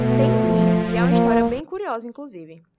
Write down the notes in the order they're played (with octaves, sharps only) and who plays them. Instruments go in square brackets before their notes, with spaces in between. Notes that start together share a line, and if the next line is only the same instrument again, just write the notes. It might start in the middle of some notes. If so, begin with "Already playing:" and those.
Already playing: [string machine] B2 [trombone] A3
[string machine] F3
[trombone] A#3